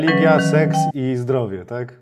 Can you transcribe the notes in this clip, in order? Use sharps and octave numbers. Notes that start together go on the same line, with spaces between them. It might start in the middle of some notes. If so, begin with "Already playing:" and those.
E3 F#3 C#4 B4
D#3
G5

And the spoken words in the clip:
religia, seks i zdrowie, tak?